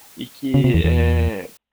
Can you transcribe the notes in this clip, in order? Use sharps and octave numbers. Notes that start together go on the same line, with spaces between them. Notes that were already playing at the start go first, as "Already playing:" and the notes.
C#3
C3
E2
E2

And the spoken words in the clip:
e que é,